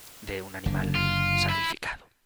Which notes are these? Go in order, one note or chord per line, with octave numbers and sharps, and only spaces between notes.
F#1 D3
F4
E4